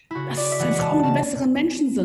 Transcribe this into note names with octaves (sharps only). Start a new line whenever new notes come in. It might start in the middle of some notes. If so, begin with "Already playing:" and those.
C#3 E4 F#4
D5
E5
E3 G#3 F#5
A5
C#3 A5